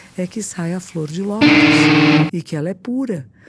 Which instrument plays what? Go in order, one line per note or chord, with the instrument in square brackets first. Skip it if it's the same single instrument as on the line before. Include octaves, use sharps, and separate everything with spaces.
[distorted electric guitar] D#3 D4